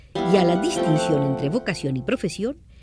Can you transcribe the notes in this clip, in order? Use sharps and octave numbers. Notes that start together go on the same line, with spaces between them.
G3 B3 E4 F5
F5
F#5
F3 A3 C4 G5
F#5